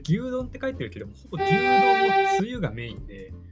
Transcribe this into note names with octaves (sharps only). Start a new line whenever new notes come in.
G4 G5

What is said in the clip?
牛丼って書いてるけども、ほぼ牛丼のつゆがメインで、